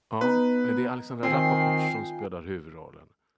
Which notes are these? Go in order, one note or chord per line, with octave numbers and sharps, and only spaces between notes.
B3 D#4 B4
D#3 C4 F4 G5 G#5 C7